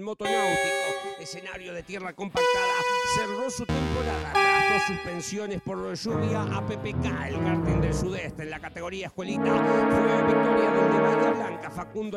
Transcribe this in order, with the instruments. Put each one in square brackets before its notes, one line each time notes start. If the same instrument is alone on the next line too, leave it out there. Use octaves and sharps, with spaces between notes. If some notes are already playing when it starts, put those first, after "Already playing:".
[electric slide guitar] G4 [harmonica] C#5
[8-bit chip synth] B4
D#2
[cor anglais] G4 [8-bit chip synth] G#5
[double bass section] G#2 D#3 F3
C3
E2 C3
G#2 E3 F#3
B1 G2 A#2 D3 D#3 F3
[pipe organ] D#3 A3 A#3 C#4